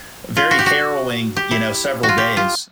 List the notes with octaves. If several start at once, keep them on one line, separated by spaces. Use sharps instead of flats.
F4
F#4
G4
F#4
G4
E4
F#4
F4
G4
F4